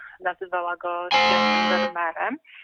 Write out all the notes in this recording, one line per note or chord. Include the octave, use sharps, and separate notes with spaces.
C5 G#5